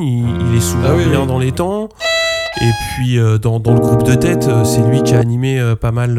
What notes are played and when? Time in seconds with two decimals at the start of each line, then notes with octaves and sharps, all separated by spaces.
0.21 F2 F3
2.01 E5
2.54 G#5
3.68 B2 A#3 D#4 G4